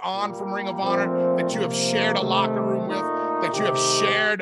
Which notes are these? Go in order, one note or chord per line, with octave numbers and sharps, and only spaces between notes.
A#2 G3 A#3
A#2 F3 A3 C4
C3 F3 A#3
C3 D#3 A3
A#2 A3 D#4
C3 D#3 A3 D#4 G4